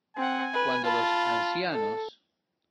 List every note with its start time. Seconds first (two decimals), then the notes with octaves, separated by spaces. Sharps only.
0.17 C4 F#5 G#5
0.53 B4
0.84 F4 A5 B5
1.72 A4